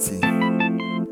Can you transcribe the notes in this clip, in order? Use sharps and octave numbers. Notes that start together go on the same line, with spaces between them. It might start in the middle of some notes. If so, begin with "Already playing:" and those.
F3 A3 C4 A5
B5
A5
C6